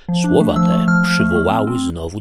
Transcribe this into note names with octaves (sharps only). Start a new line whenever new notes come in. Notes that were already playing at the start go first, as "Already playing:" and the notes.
F3
D4
A3
F3 E6
A3
F3 F6
F3
A3
A3
C4
C4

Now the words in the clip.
Słowa te przywołały znowu